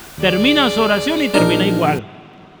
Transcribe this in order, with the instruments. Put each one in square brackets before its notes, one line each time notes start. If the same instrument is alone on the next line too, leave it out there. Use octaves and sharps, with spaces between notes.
[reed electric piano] D#2 [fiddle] G#4 D5
[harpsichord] A#1 A#4 [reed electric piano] D4 D#4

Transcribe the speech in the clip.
Termina su oración y termina igual.